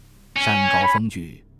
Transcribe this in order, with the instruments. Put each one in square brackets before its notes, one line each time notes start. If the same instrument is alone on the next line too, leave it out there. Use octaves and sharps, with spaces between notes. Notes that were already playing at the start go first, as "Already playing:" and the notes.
[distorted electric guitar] C#4
[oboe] G#5
B5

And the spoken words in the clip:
山高峰巨。